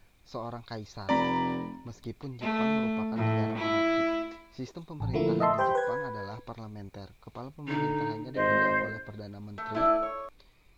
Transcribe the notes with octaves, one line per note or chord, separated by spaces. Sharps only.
F1 D5 A#5 B5
A3
A2
E4
A1
D3 F3 A3 A#3 E4
D#5 E5 A5 C6
G4 C5 G5 B5 G6
B4 G#6
D3 D#4
G#1 C5 D#5
A3
A3 E4 D5
C#5